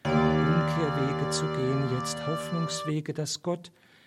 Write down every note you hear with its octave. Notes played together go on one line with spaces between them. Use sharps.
D#2 D5